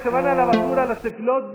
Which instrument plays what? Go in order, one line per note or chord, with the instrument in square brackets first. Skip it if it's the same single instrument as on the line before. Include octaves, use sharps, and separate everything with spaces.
[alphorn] F3
[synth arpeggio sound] A3